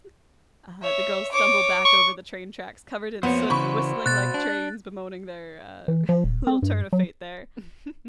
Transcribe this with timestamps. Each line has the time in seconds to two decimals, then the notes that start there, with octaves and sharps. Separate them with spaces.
0.82 C#5 E5
1.32 C#5 D6
1.85 C#6
3.23 F2 A#3 B3 F#4 C5 C#5
3.50 C#3 E3 B5 C#6
4.06 B2 F#6 A6
4.34 D4
5.88 E3
6.09 F3
6.24 D#1
6.47 C4
6.62 G2
6.93 F#3